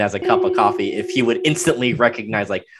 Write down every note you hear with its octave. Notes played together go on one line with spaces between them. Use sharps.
F4 F#4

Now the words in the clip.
as a cup of coffee, if he would instantly recognize, like,